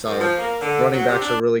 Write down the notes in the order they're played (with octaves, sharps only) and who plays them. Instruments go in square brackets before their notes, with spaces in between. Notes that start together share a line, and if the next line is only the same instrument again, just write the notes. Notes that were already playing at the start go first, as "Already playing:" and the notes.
[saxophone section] F#2
F3
A#3
D3
F#3
C3
D4